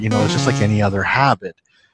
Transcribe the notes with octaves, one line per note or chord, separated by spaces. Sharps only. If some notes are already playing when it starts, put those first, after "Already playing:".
B3
D#3
F3
C#3